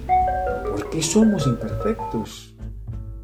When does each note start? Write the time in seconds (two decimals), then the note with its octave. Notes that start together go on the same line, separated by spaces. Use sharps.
0.09 F#5
0.28 C#5
0.47 B4
0.65 G#4
0.85 G4
1.03 E4
1.22 C#5
1.41 A#4
1.61 C#5
1.80 A#4
1.99 A5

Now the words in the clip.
¿Por qué somos imperfectos?